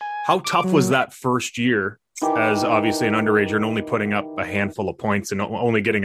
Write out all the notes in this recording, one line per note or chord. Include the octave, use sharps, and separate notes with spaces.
G#5
D6
F#3
E5
D#3 E3 G4